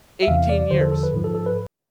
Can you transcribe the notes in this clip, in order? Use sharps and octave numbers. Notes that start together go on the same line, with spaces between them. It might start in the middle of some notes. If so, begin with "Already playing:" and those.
E5
E2 C3 E3 F5
D5
E2 D3 F3 C5
A4
A4
B4
G#2 F3
A4
A4
B4